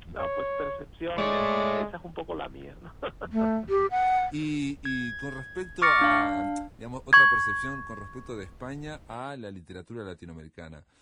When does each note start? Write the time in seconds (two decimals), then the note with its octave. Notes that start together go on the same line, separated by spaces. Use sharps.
0.19 C#5
1.18 G#3 A3 C#5 D5
3.32 A3
3.69 G4
3.91 F#5
4.85 G#6
5.82 C#6 D6 F6 A6 A#6 C#7
6.01 D4 F5
7.13 C#6 G#6